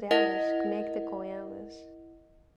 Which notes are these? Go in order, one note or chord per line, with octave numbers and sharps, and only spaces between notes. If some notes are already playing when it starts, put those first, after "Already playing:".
E4 A#4 D#5 F#5 A#6